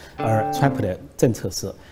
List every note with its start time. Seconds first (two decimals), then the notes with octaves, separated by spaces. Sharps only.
0.20 D3 G5
0.55 A#2 C4